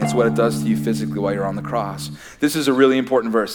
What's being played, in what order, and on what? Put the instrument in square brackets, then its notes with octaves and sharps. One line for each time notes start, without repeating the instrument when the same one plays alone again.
[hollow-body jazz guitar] D2 F5